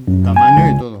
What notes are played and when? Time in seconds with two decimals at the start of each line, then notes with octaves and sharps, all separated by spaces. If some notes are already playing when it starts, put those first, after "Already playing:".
0.08 F#2
0.36 G#5
0.57 C#2